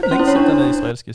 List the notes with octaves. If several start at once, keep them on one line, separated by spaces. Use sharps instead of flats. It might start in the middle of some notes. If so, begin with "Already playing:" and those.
C5
C#4
E4
C#5
D4